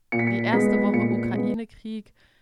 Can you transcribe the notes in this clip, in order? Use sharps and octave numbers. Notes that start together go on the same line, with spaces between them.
A#2 C#7
B6
C#7
G#3 B3 B6
A#2 C#7
G#3 B3